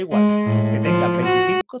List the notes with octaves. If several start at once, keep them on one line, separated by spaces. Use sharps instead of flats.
G#3
A2
F3
F#4